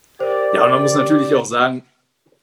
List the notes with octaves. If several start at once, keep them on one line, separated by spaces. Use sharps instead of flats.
G4 A#4 C5 D5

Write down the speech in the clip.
Ja, und man muss natürlich auch sagen,